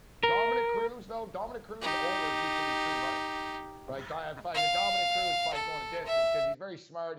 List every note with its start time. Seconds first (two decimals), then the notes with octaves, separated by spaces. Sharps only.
0.23 A#4
1.81 D#4 G4
4.54 F5
5.54 A4
6.06 E5